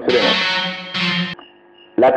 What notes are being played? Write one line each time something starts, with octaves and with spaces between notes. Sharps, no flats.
F#3
A3
F#3
F#3
F3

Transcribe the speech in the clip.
usulnya. Lah